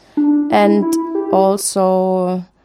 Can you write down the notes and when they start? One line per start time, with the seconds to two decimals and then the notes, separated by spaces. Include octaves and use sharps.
0.17 D4
0.50 E4
0.82 E4
1.15 G4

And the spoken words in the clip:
And also,